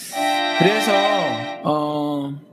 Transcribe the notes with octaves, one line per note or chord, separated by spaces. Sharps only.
D4 F4 E5 G5 A#6